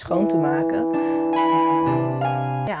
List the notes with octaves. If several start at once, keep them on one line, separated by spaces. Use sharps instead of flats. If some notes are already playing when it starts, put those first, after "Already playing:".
E3
D4
G#5 B5
C3 D4
F5 G#5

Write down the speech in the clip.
schoon te maken. Um, ja,